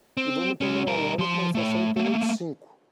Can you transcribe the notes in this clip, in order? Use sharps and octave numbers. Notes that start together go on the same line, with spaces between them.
C4
G#3 C#4
G3 A#4
F3 C6
A3 C#5
A3 A#3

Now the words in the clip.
e vamos terminar o ano com uma inflação em torno de 5%.